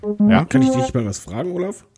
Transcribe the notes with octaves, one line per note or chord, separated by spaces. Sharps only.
G#3
G#3
A3
C4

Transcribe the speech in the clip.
Ja. Kann ich dich mal was fragen, Olaf?